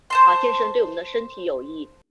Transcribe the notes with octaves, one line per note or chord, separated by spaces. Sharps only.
C5 A5 C6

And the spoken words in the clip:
啊，健身对我们的身体有益。